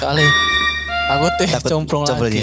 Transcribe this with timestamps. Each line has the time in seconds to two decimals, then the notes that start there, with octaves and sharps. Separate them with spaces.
0.17 D6 A#6
0.89 F5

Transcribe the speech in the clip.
Soalnya takut deh Takut comprong comprongnya.